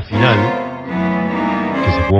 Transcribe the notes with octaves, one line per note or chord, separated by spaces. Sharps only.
G#3 B3 F4 A#4 C5 C#5
C3
E3 F#3 A3 B3 B4
E3 G3 A#3 B3 D#4
C#4 G#4 C5 D5